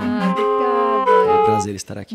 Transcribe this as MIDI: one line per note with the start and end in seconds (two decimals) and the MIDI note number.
0.01 0.18 59
0.20 0.31 54
0.20 1.02 60
0.36 0.98 68
1.06 1.53 69
1.06 1.21 71
1.28 1.60 68